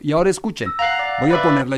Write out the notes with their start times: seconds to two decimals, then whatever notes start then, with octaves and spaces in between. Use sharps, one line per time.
0.62 E6 A#6
0.79 F5 F#5 A#5 F#6 C7
0.99 D5
1.31 B4 D5 E5 A6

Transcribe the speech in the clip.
Y ahora escuchen, voy a ponerla